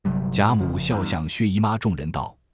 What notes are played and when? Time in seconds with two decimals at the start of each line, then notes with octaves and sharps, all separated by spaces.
0.05 G1 C3 F#3 G3
0.39 A2 G#3
0.61 F1 C#3 F3
0.91 E2 G2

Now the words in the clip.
贾母笑向薛姨妈众人道。